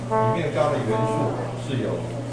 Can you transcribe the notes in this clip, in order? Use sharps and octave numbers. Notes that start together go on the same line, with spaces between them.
A3
A3